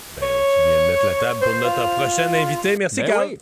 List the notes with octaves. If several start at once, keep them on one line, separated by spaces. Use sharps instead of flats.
C#5
C5
F4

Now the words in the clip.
Ben tu viens de mettre la table pour notre prochaine invité. Merci ben Carl.